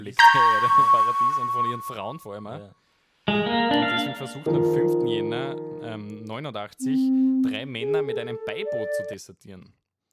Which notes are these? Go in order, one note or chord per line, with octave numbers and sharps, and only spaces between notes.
A#5 C#6 G6
G#3
A#3
D4
F5
D#3 F3
C4
G#4
A4
D5